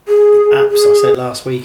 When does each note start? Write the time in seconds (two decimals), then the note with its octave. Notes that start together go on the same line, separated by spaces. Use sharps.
0.08 G#4
0.71 G#4